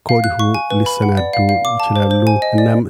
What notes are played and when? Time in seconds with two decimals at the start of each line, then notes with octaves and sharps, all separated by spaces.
0.09 F5
0.24 F#6
0.39 C#6
0.55 G#5
0.70 B4
0.86 B5
1.02 F#5
1.17 D5
1.33 F5
1.49 F5
1.65 D6
1.80 A5
1.96 C5
2.11 C5
2.27 G#5
2.42 D#5
2.58 D5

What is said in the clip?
ከወዲሁ ሊሰናዱ ይችላሉ። እናም